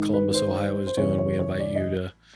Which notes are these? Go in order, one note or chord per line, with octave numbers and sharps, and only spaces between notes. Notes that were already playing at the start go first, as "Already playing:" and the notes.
Already playing: G#1 G#2 D#3
B4
C5
C5
E2 C#3 E3 C#5
C#5
C#5
D5
D#5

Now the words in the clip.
Columbus, Ohio is doing. We invite you to,